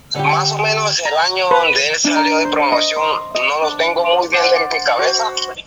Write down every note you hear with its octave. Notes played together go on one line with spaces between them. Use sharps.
D3 G3 C#4 G4
A#5
B4
D4
A#5
C5
D#5
C6
D#5
D4
C6
C5 D5 F#5
D5
F#4 C5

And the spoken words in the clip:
más o menos el año donde él salió de promoción, no lo tengo muy bien de mi cabeza,